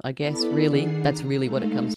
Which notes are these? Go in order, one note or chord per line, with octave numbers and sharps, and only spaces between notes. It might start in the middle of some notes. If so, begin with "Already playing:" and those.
B3 E4 A4 D5 E5 B5
D#3 D4 G#4 F#5 C7
A#5
G#3 A3 D#4 A4 F5